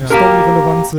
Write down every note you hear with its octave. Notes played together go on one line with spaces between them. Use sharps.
A#3 G4 A#4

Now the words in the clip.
die Ja. Story relevant sind.